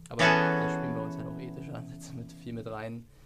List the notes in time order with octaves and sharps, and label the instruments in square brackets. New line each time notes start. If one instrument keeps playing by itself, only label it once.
[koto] E3 B3 C#4 F#4 G#4 A4